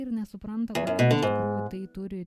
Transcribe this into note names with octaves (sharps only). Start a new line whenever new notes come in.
E2
F#2
B2
D3
G#2